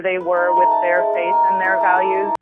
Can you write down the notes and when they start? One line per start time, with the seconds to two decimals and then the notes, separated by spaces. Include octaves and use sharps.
0.20 B4
0.36 D#4
0.56 A3
0.71 A5
0.96 G#3
1.13 A#3
1.32 G#5
1.48 D6
1.65 E4
1.81 A5
1.96 A4
2.15 D#4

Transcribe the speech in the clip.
they were with their faith and their values.